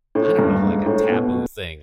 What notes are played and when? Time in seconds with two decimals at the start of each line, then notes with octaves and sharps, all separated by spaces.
0.15 A2
0.39 G2
0.62 G#2
0.86 A2
1.10 B2